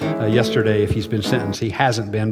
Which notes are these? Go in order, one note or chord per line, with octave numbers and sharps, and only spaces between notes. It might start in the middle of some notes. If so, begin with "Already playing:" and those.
D#3 E3 G#3 C#4 E4 G#4
A3
F#2 C#3 E3 G#3 B3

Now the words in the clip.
uh, yesterday if he's been sentenced, he hasn't been.